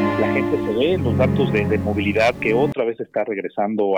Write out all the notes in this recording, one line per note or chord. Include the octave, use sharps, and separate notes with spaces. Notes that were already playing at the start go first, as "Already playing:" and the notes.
Already playing: G#2 G#3 D4 F4
F#2 C#3 F3 G#3
C#3 F#3 A3 D4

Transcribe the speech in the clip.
la gente se ve en los datos de, de movilidad que otra vez está regresando